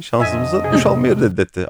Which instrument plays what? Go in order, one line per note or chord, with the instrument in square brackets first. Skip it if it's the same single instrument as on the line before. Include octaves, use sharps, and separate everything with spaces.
[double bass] F2 D3 [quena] D#5 [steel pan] E5 G#5
[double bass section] A1 C3 [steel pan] G#4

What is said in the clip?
Şansımıza duş almayı reddetti.